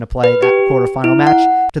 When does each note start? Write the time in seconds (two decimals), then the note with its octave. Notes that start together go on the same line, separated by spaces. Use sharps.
0.24 B4
0.42 G4
1.04 E4
1.27 F#5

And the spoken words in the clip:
to play that quarterfinal match to